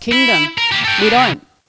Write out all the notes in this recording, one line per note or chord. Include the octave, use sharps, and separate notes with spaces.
E4
A#4
A#3 G4
A4 G5
B3 D4
C#3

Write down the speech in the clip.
kingdom. We don't.